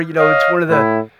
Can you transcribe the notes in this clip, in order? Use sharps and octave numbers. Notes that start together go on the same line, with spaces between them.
C#5 D#5 F5
A2 E4